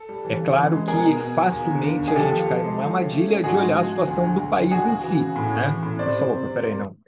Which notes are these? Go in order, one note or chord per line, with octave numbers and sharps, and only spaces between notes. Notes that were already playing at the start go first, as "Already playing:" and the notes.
Already playing: A4
G3
E3
C#3
E3
G#3
B2 G#4 A#4
B2
B2
B3
D#2
D3
D#2
D#2
G#4
F3 G4 A4
F3
F3
G#3
F3
C#4
A3
C#4
G#2 F#4 G#4
G#3
F3
F3
D2
D2
D2
D2
C#3 F#4 G#4
C#3
E3
C#3
A2
C#4
E3
A2
C3 C5 D5
C3
C3
C3
A#3